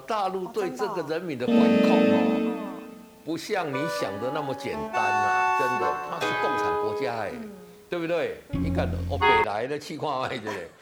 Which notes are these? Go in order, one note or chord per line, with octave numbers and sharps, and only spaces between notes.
F#3 G#3 A#3 C4 D#4 A4 D5
B4 D5
C#4
A3
F#4 F#5 A5
D4 F#4 A4 C5
D#4 G#4 B4
F1 F3 C#4
G3 F#4 G#4 A#5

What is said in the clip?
大陆对这个人民的管控，哈，嗯，不像你想的那么简单呐，真的，它是共产国家，哎，对不对？你看哦，北来的气矿外的，